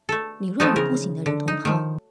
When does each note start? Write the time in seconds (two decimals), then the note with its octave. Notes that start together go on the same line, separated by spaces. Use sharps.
0.09 A3 A4
0.60 E3 F3 A3 B3 C4 D#4
0.76 C#3 A#4
1.26 D3
1.48 D#4
1.65 D#3 F3